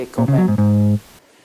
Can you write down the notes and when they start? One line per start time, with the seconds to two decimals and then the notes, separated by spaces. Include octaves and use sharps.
0.18 A#2
0.28 C#3
0.38 F#3
0.48 G#2
0.58 G#2